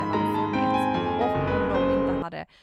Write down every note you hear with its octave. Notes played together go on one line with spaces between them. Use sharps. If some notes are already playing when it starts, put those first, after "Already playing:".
Already playing: G#2 D#3 B5
G#3 A#5
A5
C4 G5
G#5
F2 G#5
D#5
F#1
B4
C#3 C5